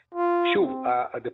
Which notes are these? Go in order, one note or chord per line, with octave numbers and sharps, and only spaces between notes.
F4
C4